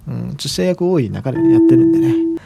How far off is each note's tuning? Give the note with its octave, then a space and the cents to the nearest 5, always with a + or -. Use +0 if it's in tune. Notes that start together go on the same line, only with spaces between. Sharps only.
E4 +0